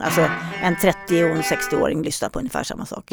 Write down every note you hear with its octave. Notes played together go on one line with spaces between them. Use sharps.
D#2 D3 B3
G3
A3
B3 G4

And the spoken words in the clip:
Alltså en 30 och en 60-åring lyssnar på ungefär samma sak.